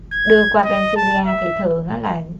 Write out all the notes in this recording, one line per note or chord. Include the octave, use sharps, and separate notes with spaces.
G#6
D#5
A5
E5